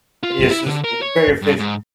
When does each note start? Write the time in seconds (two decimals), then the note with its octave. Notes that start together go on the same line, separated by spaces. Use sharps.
0.23 F4
0.51 E4
0.66 D3
0.84 A#4
1.02 C#5
1.42 G2
1.59 G#2